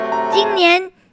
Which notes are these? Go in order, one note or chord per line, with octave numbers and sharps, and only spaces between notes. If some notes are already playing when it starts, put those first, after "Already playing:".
Already playing: C3 F#3 A3
A#5
A5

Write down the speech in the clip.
今年